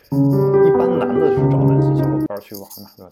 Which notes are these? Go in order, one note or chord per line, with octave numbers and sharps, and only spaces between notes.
C#3
G3
G4
B3
G4
G4
C#2
C#2
D#4
D#4